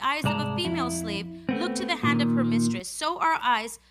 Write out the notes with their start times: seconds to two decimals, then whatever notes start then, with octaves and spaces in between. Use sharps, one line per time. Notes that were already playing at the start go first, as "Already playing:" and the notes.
0.24 C2 G#2 G#3 D5 A5 A#5
0.65 F2 E4
1.49 A3 B3 C4
2.03 A#2 D#3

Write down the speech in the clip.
eyes of a female slave look to the hand of her mistress, so our eyes